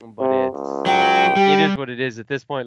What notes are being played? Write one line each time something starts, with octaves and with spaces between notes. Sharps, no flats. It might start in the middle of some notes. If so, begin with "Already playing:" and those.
C3
C#2
F#3 F#4 G5
G3 G4